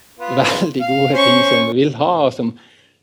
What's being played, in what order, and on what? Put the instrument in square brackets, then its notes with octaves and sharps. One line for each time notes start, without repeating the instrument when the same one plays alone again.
[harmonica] B3 F4
F5
[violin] C#4 C#6 [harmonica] C5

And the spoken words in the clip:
veldig gode ting som vi vil ha, og som,